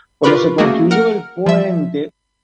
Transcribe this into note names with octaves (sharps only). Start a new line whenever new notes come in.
F4 G4 A#4 B4 B5 C#6
A3 A#3 C#4 F#4 G#4
A#4 F#5 F6
F3 E5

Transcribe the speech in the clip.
cuando se construyó el puente